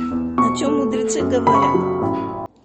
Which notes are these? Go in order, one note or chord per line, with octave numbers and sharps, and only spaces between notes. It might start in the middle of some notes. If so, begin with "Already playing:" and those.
Already playing: E2 E6
E2
B2 C#6
A3
A3
F#2
C#3 B5
C#6
B5
F#3
A1